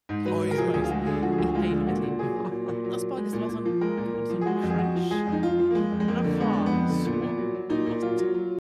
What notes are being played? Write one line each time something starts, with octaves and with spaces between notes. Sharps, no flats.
G#2
F#3 B4
F#3
A#4
F3 G#4
D2 G#4
F4
G#3 F#4
D3 G#4
F3 F#4
G#4
D2 F#4
G#3 F4
D3
A#2 F#4
A#2
F#3 G#4
F#3
A#2
A#2
F#3
F#3
G#3
A#2
A#2
F3
G#3 A#4
A#2
A#2
F3
G#4
G#3 F#4
F2
G#4
F2 F#4
F3
G#3 G#4
F2
D#4
F2 F4
F3
A#3
G#3
F2
G#3
F2 A#3
D3
G#3 B3
F2 D4
B3
F2
D3
A#2
A#2
F#3
F#3
A#2 D#4
A#2
F#3 F4
F#3
F#3